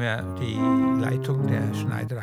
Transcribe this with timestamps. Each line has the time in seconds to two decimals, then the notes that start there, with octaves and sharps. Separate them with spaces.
0.18 F#2
0.55 C4 E4
0.98 C3
1.36 G#2 C#3
1.70 D#3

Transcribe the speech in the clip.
wir die Leitung der Schneiderei